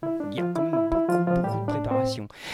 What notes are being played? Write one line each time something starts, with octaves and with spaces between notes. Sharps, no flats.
D3 E4
D4
F3 F4
E4
D3 E4
E4
F3 F4
F3 F4
A2 G3 G4
D4 D5
A2
C4 C5